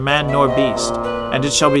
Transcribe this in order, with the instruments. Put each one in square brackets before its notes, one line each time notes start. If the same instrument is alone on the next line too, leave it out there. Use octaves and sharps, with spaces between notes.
[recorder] D5
[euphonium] B2
[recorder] E5
[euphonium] C3 [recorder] D#5
[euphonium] A#2
[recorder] B4
C5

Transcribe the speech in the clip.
man nor beast, and it shall be